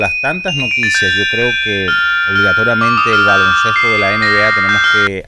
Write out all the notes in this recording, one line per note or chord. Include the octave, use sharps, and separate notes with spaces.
D#7
F7
D#7
D7
A6
G6
G6
F6
F6
D6
D#6
F6
G6
C7
A#6
G6
F6